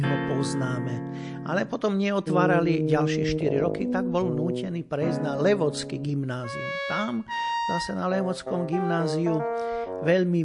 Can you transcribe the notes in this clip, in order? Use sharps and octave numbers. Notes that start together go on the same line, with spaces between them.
C#3 F3 A#3 A4
D#3
D#3
G#1
B3
B2
C#3 G#3 B3
C#5
A#5
C3
C3
G4
D#3
A3
A#3
F#2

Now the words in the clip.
ho poznáme. Ale potom neotvárali ďalšie 4 roky, tak bol nútený prejsť na Levodské gymnázium. Tam zase na Levodskom gymnáziu veľmi